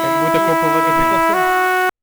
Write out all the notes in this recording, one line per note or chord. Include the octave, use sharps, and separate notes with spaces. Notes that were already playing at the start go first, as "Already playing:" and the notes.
Already playing: E4
F#4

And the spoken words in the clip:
Как будто и, копы в огне. Прикол в том,